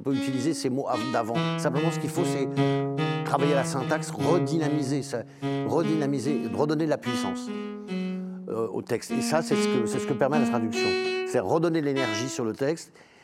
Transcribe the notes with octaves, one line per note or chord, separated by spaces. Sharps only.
C#4
D#4
E3
D#3
C#3
C#3
D#3
E3
D#3
C#3
C#3
C#3
G#3
A#3
B3
G#3
F#3
A#3
G#3
G#3
A#3
F#4
E4